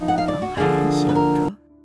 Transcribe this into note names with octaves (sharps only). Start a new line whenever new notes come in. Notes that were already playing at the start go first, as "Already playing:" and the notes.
Already playing: F3 B3 D#4
F#5
F5
D5
F#4
D3 F3 A#3 D4 G#4
B4
A#4